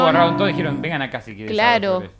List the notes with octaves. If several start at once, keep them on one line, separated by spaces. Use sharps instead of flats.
C2 D4 F4 A#5 B5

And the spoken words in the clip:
lo borraron todo dijeron, vengan acá si quieren Claro, sobre esto".